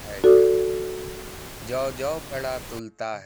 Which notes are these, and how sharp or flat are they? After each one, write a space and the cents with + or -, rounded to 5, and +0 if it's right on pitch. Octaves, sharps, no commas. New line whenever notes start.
F#4 +0 A4 +0 D5 -30